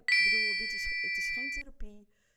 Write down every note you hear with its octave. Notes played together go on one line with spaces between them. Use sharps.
B6 D7